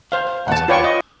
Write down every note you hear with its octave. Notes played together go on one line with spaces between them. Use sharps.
C5 F5
F#5 A5
F4 B4 C#5 D5 G5 C#6
D#5